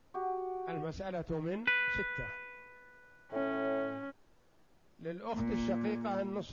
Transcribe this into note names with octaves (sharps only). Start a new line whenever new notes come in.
F#4 G4
B4
A2 C#4
A#2